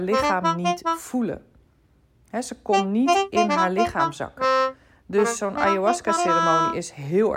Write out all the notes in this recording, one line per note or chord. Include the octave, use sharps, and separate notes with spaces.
C4
D4
E4
F4
E4
G4
F4
G4
F4
D4
E4
F4
E4
C4
A3
A#3
D4
E4
F4
E4
F4
E4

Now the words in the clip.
lichaam niet voelen. ze kon niet in haar lichaam zakken. Dus zo'n ayahuasca-ceremonie is heel